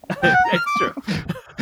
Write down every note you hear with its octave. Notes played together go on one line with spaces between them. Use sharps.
G5
F#5
A#5
F6
D6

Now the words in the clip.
it's true.